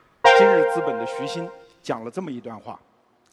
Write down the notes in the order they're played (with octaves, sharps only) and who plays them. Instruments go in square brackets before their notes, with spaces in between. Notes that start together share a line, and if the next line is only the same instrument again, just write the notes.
[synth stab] A#4 C5 F5 G5